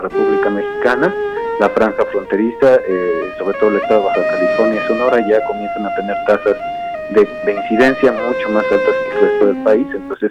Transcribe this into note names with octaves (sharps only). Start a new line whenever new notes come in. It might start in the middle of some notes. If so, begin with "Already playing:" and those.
G4
G#4
A#4
C5
A#4
C5
C#5
D#5
C#5
F5
D#5
D#5
F5
F5
D#5
F5
D#5
D#5
F5
D#5
C5
G#4
C4
C#4